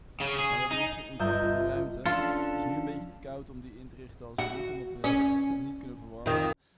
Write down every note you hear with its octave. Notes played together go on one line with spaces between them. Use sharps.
C#3
G#4
D#4
G1 F4 D#5 E5 A#5 G6
F3 C#4 D4 F4 A4
F#4
C#4
F2 D#3